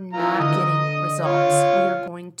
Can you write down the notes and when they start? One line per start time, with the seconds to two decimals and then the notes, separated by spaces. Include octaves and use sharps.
0.13 E3 F4 A#5
0.40 D3 D#5 D#6
1.25 F4 C#5